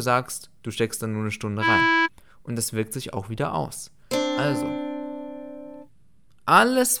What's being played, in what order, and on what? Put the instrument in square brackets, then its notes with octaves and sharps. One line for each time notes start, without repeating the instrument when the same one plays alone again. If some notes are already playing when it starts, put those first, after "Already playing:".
[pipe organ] E4
[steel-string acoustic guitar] C4 D4